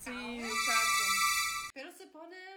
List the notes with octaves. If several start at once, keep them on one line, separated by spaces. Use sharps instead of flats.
D6 E6 B6 C#7 D7